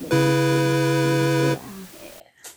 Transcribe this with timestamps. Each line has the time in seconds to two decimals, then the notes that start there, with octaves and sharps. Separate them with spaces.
0.11 C#3 E4 B4